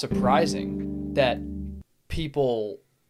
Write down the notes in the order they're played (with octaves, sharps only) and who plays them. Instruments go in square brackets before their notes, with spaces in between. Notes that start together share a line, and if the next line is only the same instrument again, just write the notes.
[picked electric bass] D2 G3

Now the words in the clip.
surprising that people